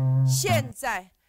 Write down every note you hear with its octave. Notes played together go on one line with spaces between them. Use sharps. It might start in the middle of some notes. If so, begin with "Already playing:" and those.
Already playing: C3
A2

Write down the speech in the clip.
现在